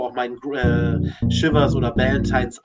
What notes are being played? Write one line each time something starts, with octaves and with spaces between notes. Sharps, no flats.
F2 A#2 D3 F#3
F2 A#2
C#2 A#2 D#3 E3
A#1 G2 A#2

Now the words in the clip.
auch meinen äh, Shivers oder Ballantines,